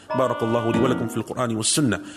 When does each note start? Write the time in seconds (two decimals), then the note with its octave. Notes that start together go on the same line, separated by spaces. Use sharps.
0.10 D4 D#5 A#5 B5
0.74 F2 A3 B3 C#4 E4 A#4 F5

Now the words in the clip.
بارك الله لي ولكم في القرآن والسنة